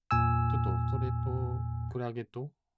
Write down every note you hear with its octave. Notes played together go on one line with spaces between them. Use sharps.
E2 A#2 G#5 E6